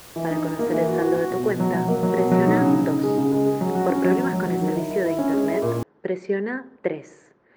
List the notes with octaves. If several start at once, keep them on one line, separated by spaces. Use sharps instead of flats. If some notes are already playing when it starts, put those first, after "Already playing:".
E3
D#4
D#4
A#3
E3
F#4
F#4
F#4
B2
B2
F#3
F#3
A#3
F#3
B2
F#3
D#4
C#3
C#3
D#4
G#3
C#3
G#3
G#3
F#3
F#4
C#4
F#3
F#3
F#3
F#3
D#3
E4
E4
E4
C#4
G#3
E4
A#2